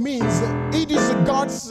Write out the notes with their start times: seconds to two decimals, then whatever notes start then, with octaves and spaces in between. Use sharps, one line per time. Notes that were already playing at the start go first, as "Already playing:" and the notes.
0.21 E1 D4 E5
0.94 E3 G#3 A#3 C4 D6 A6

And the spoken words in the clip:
means it is God's